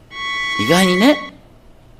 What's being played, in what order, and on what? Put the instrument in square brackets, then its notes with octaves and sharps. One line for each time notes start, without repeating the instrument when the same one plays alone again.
[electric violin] C#6 B6